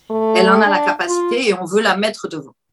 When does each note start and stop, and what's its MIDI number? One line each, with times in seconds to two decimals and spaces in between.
0.10 0.62 57
0.67 0.92 62
1.08 1.33 65